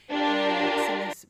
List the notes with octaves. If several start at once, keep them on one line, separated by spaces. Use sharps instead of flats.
D4 F4 G4 A#4